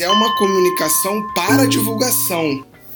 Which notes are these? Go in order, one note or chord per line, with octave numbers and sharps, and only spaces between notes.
C6 A6
A#2 C#4 G6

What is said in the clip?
é uma comunicação para divulgação,